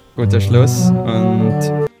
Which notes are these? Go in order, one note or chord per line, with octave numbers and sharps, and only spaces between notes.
G2
B2
F#3
F#3
D3